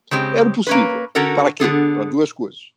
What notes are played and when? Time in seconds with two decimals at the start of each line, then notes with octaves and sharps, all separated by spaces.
0.11 C#3 G#3 C4 G4
0.67 A#3 C#4 B4
1.15 D3 C#4 F#4 A4 A#4
1.60 D3 B3 G#4 A4